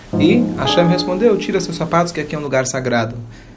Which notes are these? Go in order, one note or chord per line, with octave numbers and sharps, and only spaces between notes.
G#2 F3
D4 G#4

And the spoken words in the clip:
E Hashem respondeu, tira seus sapatos que aqui é um lugar sagrado.